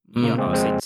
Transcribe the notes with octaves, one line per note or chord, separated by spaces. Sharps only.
C#3 A#3
G#3 C4
F2
G#3 C4